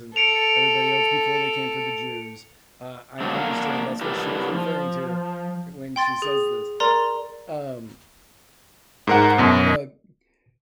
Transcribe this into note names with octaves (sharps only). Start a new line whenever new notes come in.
A4 C#7 D7 F7
B2 D3 F#3 G#3 C4 D4
A#3 D4 A#4 F5 F#5
D4 E4 G4 A#4 B4 D5
F3
G5 C6 A6
G#4
A#4 D5 A#5 C6 G7
G#2 A#4 F#5
F#2 B2